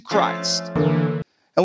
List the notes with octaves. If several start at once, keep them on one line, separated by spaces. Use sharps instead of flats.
F3 A3 C#4
D3 E3 A#3 A4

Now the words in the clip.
Christ and